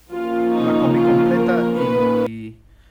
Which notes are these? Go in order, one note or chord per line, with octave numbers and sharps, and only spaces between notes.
F3 A#3 C#4 F4
D#4
F4
A#4
D#3 A#3 C#4 B4